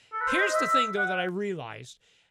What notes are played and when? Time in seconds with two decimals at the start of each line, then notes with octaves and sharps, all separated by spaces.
0.13 A4
0.21 B4
0.27 C5
0.40 D#5
0.54 E5
0.98 F#5